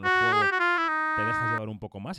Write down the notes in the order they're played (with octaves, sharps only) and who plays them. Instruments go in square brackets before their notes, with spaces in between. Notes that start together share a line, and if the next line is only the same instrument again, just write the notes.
[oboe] F#4
G#4
G4
F#4
F4
E4
D#4